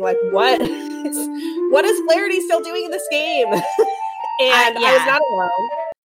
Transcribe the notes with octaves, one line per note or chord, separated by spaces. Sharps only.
A#4
G4
E4
D4
E4
F4
G4
F4
E4
F4
A4
D5
E5
F5
A5
G5
G5
A5
A#5
A#5
D5
E5